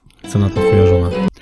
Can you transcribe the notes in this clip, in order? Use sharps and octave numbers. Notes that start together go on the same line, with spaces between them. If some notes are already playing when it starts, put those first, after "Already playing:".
E4
C4 A4 C5 A5
F#3 G#4 B4